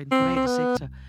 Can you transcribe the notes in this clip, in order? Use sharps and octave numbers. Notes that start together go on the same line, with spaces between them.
C4
C4
B3